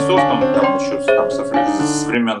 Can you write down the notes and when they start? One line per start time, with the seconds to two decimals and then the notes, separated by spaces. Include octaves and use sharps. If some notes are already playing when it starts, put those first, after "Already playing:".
Already playing: D3 C#4 D4
0.16 D4 F5 G#5 C#6
0.29 C#4
0.41 C4
0.54 C#4
0.62 D5 G5 C6
1.08 G#4 C5 E5
1.31 C#4
1.54 D4 C#5 F5 G#5
1.66 D#4
1.79 D3 D4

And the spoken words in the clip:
софт, он там еще там, с времен